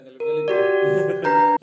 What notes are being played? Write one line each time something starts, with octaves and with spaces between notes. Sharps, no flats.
A#4
F#4 G4 D5
D4 B4 A#5 G6